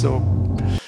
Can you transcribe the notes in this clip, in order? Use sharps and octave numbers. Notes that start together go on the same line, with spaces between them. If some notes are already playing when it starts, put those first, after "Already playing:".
Already playing: A#2 D4
F#2
F#1
F#1 C4